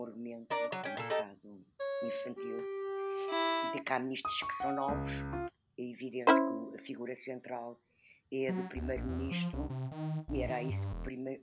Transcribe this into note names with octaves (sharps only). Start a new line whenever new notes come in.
D4 A#4 D5
F#3
C#4 G5
A#2 A4
A3 D#4 G4 A4
C#5
G4
E4
D#6
C#6
F#5
C#2
F4
C#4 E4 C5
F#3
D2
A#1
E2
F3
C2
C3
D#3
A#1
D#3
G2
E1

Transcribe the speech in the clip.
um argumento um bocado infantil, de que há ministros que são novos, é evidente que a figura central é a do primeiro-ministro, e era a isso que o, primeiro,